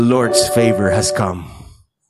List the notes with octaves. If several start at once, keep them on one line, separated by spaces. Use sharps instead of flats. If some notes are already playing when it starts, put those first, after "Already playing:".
F#4 D5